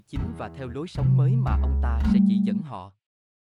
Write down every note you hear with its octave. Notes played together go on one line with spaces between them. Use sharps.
E2
C3 E3
C#2
G3 A3